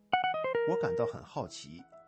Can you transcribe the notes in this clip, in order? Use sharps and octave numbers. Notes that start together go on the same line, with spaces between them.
F#5
F#5
D#5
C5
A#4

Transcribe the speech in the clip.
我感到很好奇，